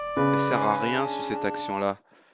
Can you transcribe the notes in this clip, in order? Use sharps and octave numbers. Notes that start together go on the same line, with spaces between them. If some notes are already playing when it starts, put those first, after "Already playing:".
Already playing: D5
C#3 B4
C#4
D4
D4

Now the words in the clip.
Elle sert à rien sur cette action-là.